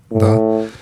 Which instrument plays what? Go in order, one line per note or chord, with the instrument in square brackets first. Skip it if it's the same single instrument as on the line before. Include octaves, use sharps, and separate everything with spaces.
[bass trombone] A2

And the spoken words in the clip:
Да?